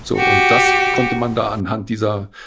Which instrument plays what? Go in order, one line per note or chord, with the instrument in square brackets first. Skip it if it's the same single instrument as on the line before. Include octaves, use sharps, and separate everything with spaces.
[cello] F#4 G4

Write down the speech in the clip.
So, und das konnte man da anhand dieser,